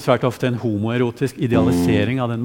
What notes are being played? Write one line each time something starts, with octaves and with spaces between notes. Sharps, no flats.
F2